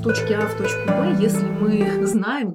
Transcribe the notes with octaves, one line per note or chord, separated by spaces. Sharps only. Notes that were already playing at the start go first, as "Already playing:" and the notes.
Already playing: A2 E3 A3
B4
A4
A4
B4
E3 G3 D4 D5
A4
G4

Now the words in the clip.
точки А в точку Б, если мы знаем,